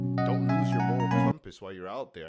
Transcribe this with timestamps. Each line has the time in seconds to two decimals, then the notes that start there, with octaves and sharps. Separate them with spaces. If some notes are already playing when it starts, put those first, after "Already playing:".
Already playing: B2 F#3 C#4
0.18 D#5 F#5
0.49 E5 G#5
0.72 G#5
0.80 F#5 A#5
1.00 A#5
1.11 B2 F#3 A#3 C#4 G#5 B5